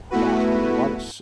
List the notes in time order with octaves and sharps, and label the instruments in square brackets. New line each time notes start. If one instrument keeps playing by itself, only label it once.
[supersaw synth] A3 B3 E4 F#4 B4